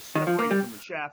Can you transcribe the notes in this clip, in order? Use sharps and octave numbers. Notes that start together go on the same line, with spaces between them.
D#3
F3
A#3
G3